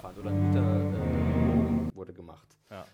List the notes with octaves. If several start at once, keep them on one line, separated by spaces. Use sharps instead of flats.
G2 D3 F#3
E2 C3 D#3 F#3 A#3